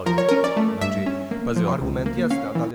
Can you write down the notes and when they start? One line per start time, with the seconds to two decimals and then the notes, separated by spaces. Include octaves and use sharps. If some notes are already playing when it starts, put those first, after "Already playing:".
0.06 F3 A#4
0.18 C#5
0.29 A#4
0.31 C#4
0.44 D5
0.57 A3
0.81 G2 E5
1.06 C#4
1.31 A#3
1.56 F3
1.81 C#2
2.06 A#3
2.30 C#4 F5
2.55 E3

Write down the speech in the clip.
li je? Znači, pazi ovako. Argument jeste, a da li